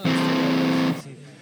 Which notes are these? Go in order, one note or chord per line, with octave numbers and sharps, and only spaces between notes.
E3 C4